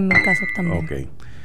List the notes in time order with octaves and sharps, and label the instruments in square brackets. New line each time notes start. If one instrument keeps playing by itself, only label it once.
[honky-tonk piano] B6 C7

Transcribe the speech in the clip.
mil casos también. Ok.